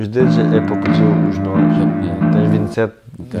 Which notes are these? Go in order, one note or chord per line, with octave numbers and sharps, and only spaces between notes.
E3 A3 D4
G2
E3 A3 D4
G2
E3 A3 D4
G2
E3 A3 D4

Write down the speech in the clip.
Os dedos é para proteger os nós. Oh, yeah. né? Tens 27, Ok.